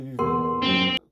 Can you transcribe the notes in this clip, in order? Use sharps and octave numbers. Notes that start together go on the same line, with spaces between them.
E2 A#4 F#5 C6
F#2 C4 C#4